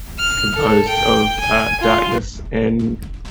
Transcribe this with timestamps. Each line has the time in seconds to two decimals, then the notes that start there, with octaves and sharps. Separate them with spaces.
0.19 F6
0.54 A4
0.87 G5
1.39 G#5
1.80 F4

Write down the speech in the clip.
composed of uh, darkness and